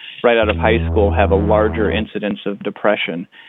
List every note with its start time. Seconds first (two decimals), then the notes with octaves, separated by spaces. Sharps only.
0.43 E2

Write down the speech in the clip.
right out of high school have a larger incidence of depression.